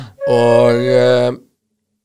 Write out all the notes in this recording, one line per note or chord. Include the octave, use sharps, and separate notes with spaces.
C#5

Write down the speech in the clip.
og um,